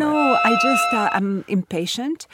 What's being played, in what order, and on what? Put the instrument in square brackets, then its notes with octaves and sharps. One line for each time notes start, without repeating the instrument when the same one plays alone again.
[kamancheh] F5 E6